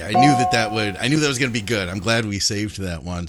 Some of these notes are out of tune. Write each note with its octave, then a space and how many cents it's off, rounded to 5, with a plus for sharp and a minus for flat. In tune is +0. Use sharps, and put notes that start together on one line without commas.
C5 +45 F#5 -15